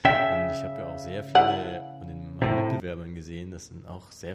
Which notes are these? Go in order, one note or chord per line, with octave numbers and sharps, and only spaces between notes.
C#3 E5 G5
E3 F#5
A2 C3